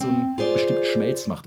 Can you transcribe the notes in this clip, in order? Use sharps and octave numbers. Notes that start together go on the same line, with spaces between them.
C4
F4 G#4 C5 D5